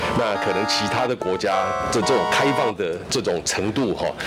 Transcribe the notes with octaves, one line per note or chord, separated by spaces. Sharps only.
A4 A#4 D5 B5 C6
D4 F5 G#5 A#5 D#6
A4
C5 C#5 E5 F#5 D6
G#3 A#4 F#5 A#5 B5 C#6